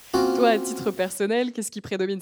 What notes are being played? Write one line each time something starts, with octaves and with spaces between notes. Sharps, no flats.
A#3 C4 C#4 F4 F#4